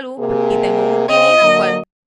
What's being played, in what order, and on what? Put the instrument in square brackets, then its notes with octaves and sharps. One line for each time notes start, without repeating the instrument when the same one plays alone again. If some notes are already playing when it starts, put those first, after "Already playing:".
[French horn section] C3 A#3 G#4
[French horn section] C#3 C4 [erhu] D#5
[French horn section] D3 F#3 A#3